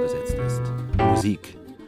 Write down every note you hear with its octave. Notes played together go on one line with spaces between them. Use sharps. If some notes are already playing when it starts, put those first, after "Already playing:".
Already playing: B3
C#3
B2
G2
A2 G4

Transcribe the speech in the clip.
besetzt ist. Musik.